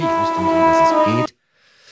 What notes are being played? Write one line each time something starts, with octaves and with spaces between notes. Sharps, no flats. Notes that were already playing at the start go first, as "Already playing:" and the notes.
Already playing: E4
E4
D#4